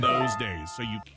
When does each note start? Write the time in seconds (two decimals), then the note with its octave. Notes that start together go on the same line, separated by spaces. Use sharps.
0.03 D#5
0.09 E5
0.15 F5
0.20 A5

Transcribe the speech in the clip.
those days. So you